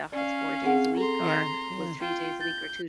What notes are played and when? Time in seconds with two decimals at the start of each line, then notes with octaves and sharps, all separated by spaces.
0.12 C#4 D5 F5
0.64 C4 G#4 F#5
0.97 A4 A#5 C6
2.01 F4 G5
2.41 G6 A6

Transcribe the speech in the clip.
office four days a week, or Yeah, will three days a week or two